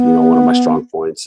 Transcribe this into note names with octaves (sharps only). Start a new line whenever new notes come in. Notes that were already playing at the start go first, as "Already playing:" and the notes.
Already playing: B3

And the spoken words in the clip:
you know one of my strong points.